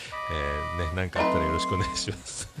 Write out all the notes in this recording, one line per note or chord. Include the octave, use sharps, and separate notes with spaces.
D#5 B5 D6
F#3 A3 C4 D#4 B4 C6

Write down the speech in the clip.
えー、ね、なんかあったらよろしくお願いします。